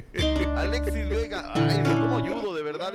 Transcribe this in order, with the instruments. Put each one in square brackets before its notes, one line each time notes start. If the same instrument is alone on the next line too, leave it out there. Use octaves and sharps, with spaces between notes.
[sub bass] C#2 [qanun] D#4 C6 D6
[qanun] D4
[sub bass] A#2 [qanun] D3 E3 C#6
[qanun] C#4 D4 E4